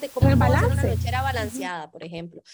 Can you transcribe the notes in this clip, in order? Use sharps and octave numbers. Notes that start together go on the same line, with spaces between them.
F2 A#2 E3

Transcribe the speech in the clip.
de cómo puedo hacer una nochera balanceada, por ejemplo.